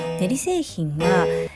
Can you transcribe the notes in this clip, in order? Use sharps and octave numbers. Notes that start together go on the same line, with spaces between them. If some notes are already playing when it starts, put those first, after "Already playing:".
Already playing: E3 B3 D#4
E3 B3 D#4 G#4 B4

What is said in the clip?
練り製品は